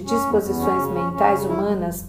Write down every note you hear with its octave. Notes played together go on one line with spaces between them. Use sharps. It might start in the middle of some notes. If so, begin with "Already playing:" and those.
C#4
E2
E2
C#4
C#3
C#4
C#4
C#3
E4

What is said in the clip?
disposições mentais humanas,